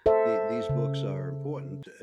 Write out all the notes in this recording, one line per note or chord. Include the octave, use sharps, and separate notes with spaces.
A4 C5 E5
C#3